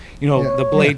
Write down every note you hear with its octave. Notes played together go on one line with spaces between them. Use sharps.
C#5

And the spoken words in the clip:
you know Yeah. the blade Yeah.